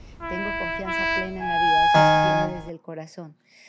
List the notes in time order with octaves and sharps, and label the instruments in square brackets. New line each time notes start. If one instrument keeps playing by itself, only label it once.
[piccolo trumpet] E4
E4
G#5
[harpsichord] D#3